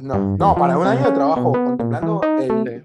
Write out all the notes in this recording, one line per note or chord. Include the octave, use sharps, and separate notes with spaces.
G2
E2
F3
C3
C#4
B2
B3
A#2
E3
D#4
A3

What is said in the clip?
No, no, para un año de trabajo, contemplando el sí.